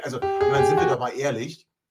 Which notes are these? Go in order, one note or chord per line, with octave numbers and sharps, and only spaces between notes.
G4
G#4
G#4
G4
F#4